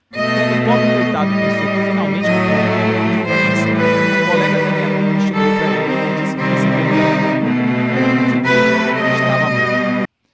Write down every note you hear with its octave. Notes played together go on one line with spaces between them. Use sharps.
B2 A3 D#5
D#5
A2 G3 D#5
A2 F#3 A3 D#5
A2 E3 G3 C5
B4
D#3 G3
D#3 G3 A4
C4
C3 D#3 G3 C4
D#4
B2 A3
C4
C3 F#3 A3 B4
D#5
B2 G3